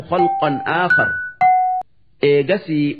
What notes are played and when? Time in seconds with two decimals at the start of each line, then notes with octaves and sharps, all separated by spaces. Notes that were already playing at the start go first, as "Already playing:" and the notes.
0.19 G5
0.90 F#6
1.41 F#5